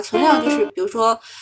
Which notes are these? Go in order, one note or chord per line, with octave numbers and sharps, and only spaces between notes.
F4
D#4
D4